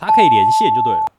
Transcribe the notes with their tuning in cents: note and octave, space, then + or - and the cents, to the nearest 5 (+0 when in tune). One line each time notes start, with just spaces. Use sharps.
A5 -15